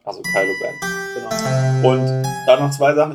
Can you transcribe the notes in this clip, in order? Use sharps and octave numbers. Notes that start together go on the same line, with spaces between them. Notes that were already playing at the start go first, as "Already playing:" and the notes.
B5
G4
A3
C3
G#5